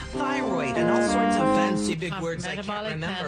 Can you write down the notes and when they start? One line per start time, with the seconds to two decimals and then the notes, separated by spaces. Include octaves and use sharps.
0.14 C3 D4
0.45 A#3
0.75 A#2 G#3
1.07 G2 A#3
1.38 G#2 C4